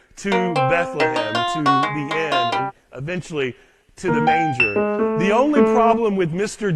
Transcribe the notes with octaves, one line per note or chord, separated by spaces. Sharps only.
A#3
C4
D#3
D#4
F4
F#4
G#3
G#3
F4
G3
A#3
G5
E7
G#3
A3
A3